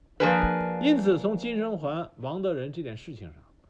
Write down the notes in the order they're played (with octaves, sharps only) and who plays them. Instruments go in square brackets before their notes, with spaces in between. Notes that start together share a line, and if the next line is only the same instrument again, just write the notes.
[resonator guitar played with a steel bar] F3 A#3 D4 G#4 A#4 B4